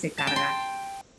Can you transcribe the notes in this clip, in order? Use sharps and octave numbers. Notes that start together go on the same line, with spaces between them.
A5
G5
C6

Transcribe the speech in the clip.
de cargar.